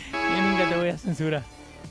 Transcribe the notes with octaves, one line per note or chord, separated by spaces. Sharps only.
E4 G#4 C#5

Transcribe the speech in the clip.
yo nunca te voy a censurar.